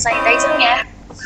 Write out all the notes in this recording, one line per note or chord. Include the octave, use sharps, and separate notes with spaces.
C4 C#4 E4 C5 D#5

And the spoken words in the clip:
sanitizernya.